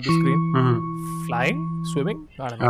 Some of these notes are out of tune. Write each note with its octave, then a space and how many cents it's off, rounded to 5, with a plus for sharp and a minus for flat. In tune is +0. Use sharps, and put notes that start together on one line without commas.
E3 +5 C#6 +0